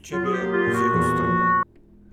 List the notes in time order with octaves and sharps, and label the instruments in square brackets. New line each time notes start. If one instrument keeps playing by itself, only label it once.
[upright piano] F#3 [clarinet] F4
[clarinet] G#4
G4
[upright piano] A#3
[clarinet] F4
[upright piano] A#2
[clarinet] F#4
[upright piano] E2
F3